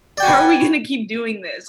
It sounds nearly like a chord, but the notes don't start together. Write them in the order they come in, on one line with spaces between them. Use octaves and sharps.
D5 G5 F#4 G#5 B4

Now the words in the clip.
How are we gonna keep doing this?